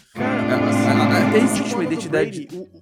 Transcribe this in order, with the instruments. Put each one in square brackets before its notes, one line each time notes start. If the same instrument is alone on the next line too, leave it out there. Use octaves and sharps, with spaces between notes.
[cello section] A2 C3 G#3 D4 F4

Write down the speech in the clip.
Cara, A- mas. a- a- o até existe uma identidade Brady-